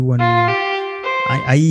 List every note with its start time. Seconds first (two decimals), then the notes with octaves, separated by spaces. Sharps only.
0.19 F4
0.48 G4
1.04 C5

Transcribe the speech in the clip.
buen... Hay,